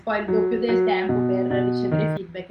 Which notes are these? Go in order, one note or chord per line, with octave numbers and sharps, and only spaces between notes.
F#3
F#3
B2
B2
D#3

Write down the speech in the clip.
poi il doppio del tempo per ricevere feedback